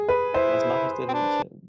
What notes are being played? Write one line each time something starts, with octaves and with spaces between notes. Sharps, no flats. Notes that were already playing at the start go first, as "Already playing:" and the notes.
Already playing: G#4
B4
E4 C5
C4
D4